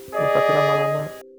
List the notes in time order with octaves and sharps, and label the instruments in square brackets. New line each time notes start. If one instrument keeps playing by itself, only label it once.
[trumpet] G#4 [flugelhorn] D5 [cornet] D#5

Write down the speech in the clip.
Wah, tapi lama-lama